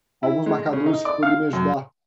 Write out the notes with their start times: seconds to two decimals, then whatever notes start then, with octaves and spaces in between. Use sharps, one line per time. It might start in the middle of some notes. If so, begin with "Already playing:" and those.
0.23 E4
0.46 G#3
0.73 C#3
0.86 D#4
1.05 D5
1.23 F5
1.53 F#2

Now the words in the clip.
alguns marcadores que poderiam me ajudar